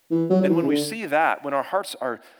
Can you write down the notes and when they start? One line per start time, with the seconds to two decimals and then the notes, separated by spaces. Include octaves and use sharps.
0.11 E3
0.30 F#3
0.41 F#3
0.48 E3
0.62 C#3
0.68 D3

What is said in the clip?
And when we see that, when our hearts are,